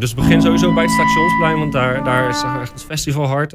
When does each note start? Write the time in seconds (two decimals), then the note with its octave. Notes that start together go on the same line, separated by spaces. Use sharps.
0.21 A1 B5
1.96 D4